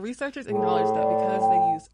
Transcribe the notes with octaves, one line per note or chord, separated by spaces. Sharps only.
A2 G#4
D5
G5